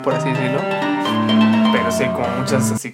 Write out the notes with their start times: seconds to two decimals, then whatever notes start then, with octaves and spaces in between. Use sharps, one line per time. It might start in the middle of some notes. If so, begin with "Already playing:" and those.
Already playing: C3
0.11 D#3 A#5
0.35 G3 A5
0.58 G3
0.71 A5
0.82 D4 A#5
1.05 A2 C6
1.29 A3 C6
1.41 A5
1.53 A3 A#5
1.65 C6
1.77 F#2
2.00 F#2
2.24 G3
2.48 A2